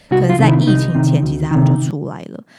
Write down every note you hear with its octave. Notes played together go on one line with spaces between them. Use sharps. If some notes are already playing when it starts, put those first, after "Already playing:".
C2 F#4
F4
C3 D#3
E4
C2 D#4
C3 D#3
D2
C3 D#3